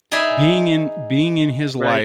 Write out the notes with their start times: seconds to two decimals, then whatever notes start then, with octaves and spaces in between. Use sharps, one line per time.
0.11 D#4 G#4 D5 E5 G#5 B5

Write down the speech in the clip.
Being in being in his Right.